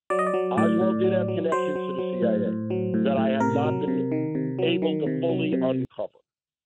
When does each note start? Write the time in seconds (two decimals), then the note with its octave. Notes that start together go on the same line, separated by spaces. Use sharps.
0.10 F#3 D5
0.19 D#5
0.27 D5
0.34 F#3
0.57 A2 D5
0.81 A2
1.04 F#3
1.28 F#3
1.52 F#3 C5
1.76 F#3
1.98 F#3
2.22 A2
2.46 A2
2.70 F#3
2.94 A2
3.17 A2
3.40 C3 A#4
3.64 F#3
3.88 C3
4.12 D#3
4.35 C3
4.59 F#3
4.82 D#3
5.06 C3
5.29 F#3
5.53 C3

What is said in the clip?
Oswald did have connections to the CIA that I have not been able to fully uncover.